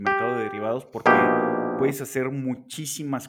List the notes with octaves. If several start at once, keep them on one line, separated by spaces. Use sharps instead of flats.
G4
A#1 B2 A#3 D#4 G4 E5